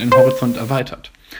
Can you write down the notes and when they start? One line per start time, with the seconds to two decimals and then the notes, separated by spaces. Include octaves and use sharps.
0.12 C5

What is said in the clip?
in den Horizont erweitert.